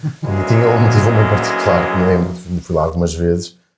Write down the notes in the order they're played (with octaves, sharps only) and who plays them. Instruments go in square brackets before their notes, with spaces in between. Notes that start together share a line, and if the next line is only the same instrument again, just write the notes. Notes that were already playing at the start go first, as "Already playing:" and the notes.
[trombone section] D2 E3 F#3 G#3 A#3 C#4